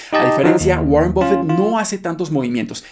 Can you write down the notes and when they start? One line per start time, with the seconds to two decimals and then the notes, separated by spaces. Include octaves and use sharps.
0.13 D#4 G4 D#5 A5
0.44 F3 F#3 D#4
0.61 D#2
1.21 C#4 F4
1.49 F4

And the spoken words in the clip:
A diferencia, Warren Buffett no hace tantos movimientos.